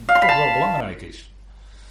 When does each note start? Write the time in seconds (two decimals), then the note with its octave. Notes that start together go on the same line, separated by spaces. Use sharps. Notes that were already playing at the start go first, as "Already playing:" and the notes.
0.09 F5
0.15 C6
0.22 B5
0.29 A5